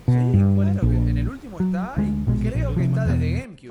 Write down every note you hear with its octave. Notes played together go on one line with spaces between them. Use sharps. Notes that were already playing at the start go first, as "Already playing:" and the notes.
B2
G2
A#1
F#3
D2 G#3
A#1 B2 G#3
A#1
C3 F3
E2 B2